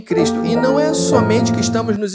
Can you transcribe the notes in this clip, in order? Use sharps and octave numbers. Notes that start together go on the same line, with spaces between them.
A4
A#3 G4
E3
A#4
C#4 A4
F3
A4
A2 A#4
A#3 G4
A2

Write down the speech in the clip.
Cristo. E não é somente que estamos nos